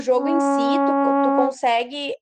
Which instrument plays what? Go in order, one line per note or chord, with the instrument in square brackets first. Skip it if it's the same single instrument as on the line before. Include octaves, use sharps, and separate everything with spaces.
[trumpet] C#4